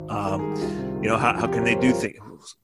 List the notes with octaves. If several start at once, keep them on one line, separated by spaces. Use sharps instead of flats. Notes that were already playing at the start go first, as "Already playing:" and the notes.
Already playing: G#1
G#2
D#3 A#4
G3 G#4
G4
C2 F4
C3
D#3
G3
F2
F4
C3 G4
A#4
G3 C#5
C5
A#4
F4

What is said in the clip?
Um, you know how how can they do things?